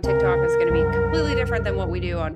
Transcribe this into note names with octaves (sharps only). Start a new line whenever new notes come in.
C#2 C3 A#4
C2 F#2